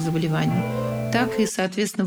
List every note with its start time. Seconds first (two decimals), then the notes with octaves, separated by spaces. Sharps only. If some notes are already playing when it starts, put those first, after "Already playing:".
Already playing: G5
0.47 B2 A3 D4
0.59 B4
0.70 C5
0.80 D5
0.92 E5
1.15 A4
1.27 C5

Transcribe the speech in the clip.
заболеваний, так и, соответственно,